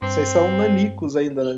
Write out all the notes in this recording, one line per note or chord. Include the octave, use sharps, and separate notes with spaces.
G2 C4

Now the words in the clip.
Vocês são nanicos ainda, né?